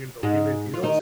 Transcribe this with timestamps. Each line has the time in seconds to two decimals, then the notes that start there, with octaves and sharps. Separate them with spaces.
0.23 G#2 G#3
0.74 F4
0.83 D#3 D#4